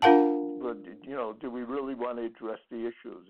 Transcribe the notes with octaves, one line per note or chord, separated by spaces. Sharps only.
D4 F4 A#4 F5 F#5 A5